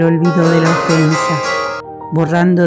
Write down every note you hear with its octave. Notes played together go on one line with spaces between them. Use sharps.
C#4
A#1 A#3 F#4 F#5
C#2 A#2 G#3 D4 A4 D#5
E4 A#4 D#5 E5 G#5
D#4 E4 G4 G#4 C5 D#5
G4 G#4 A#4 C#5 E5